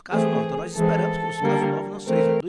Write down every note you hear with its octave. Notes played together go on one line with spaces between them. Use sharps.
E3 A3 C4 G#4
E3 G#3 C4 A4
D3 G3 A#3
E3 A3 C4 A#4